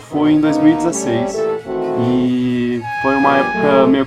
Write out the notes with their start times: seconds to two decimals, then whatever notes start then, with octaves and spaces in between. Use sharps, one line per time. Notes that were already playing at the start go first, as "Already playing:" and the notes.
0.11 F#2 D#3 B3
0.43 B2 A#3 B3 D#4
0.89 G3 A3 C#4
1.33 A#2 E3 A3 G4 A4
1.65 D#3 E3 A3 C4 F#4
2.82 G#5
3.20 A#1 G3 B3
3.54 F#3 G#3 A3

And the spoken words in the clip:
fui em 2016 e foi uma época meio